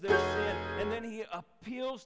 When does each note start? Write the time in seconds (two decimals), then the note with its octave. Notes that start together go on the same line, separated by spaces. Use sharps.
0.08 F1 F#4 G#4 C#5 G6